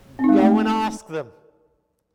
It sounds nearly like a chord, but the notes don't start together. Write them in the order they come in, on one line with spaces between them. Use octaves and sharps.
C4 D#4 G#3 G4 A3